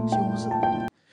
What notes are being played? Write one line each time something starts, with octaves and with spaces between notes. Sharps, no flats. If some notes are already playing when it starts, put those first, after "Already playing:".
Already playing: A#2 A3
G5
A5
G5